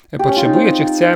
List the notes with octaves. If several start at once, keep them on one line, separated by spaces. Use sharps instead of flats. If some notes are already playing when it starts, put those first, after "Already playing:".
G4
C#4
F4
D#4
C4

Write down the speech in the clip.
potrzebuje, czy chce.